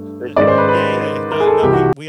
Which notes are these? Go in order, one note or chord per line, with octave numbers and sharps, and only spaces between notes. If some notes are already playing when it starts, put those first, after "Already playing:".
Already playing: G2 A3
G#2 D#3 G#3 C#4 D5
C5
B4
B4
A#4
G#4
A4
C2 C3 E3 G4
F#4